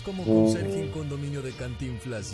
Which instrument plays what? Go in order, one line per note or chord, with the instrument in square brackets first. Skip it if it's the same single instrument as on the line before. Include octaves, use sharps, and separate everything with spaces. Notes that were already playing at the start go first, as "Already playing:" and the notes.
[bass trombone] A2
G2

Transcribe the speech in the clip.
como Conserje en Condominio de Cantinflas